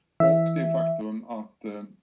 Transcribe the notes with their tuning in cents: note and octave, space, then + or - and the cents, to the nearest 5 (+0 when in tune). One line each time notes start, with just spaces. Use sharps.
E3 +0 E5 +0